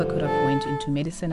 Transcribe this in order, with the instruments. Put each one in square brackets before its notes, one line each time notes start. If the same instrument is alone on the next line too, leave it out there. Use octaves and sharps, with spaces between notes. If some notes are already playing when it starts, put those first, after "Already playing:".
Already playing: [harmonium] G2 D3 F3
[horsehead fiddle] A4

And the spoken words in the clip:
I could have went into medicine.